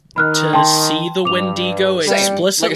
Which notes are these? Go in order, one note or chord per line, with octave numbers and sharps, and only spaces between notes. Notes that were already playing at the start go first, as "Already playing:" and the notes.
D#3 B5 F6 F#6
G5 A5 C6
G2 D6 F7
G3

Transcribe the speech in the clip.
to see the Wendigo Same. Like I explicitly.